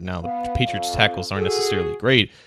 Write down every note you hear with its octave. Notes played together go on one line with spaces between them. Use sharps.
B3 F5
F2
F#4 G#4 A4